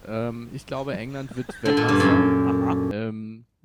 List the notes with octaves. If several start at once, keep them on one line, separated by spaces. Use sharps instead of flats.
D3
A#2
G2
F#2